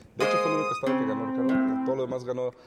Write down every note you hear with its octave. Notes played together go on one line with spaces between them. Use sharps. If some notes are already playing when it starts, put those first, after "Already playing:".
G#3 A#3 C5 D#6
C#3 C4
A2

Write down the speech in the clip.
De hecho, fue el único estado que ganó Ricardo Anaya. Todo lo demás ganó